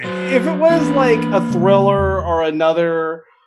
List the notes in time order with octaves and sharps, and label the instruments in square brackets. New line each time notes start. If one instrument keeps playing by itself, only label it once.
[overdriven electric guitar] F#3 C5
[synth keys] E3 B3 D4 [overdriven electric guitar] A#3 B4
[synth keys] C#3 G3 G#3
E2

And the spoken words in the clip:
mean, if it was like a thriller or another